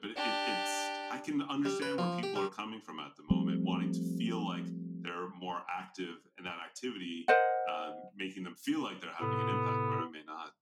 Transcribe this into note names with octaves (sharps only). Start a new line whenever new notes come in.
D4 G4
G3
B4
F3
G4
G3
F3 G3 A3 C4
A#4 C5 D#5 F#5
A2 C3 B3 A4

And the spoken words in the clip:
But it, it's, I can understand where people are coming from at the moment, wanting to feel like they're more active and that activity um, making them feel like they're having an impact where it may not.